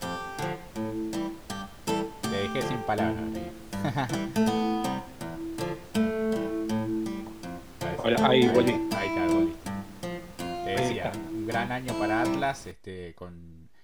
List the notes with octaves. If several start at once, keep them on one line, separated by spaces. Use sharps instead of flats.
F2 G4
D3 F3
A2
E3 G3
G2 G4
E3 G3 A4
D2 G4
D3 F3
A2
F3
G2
E3 G3
A3
E2 B3
C3 G3
E2
D3 F3
G2 A3
E3 G3
A2
G3
F2
D3 F3
F2 A3
B3
C3 E3 G3
D4
G2 E4
E3 G3
G2
F3
F2 F4
C3 F3
E2
B2 G3
F2 E4
C3 G3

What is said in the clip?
Te dejé sin palabras, Brian. ahí, volví. Ahí está, volviste. Te decía, un gran año para Atlas, este, con